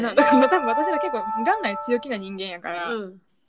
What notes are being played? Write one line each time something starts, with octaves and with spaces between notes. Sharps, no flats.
D5 A5 E6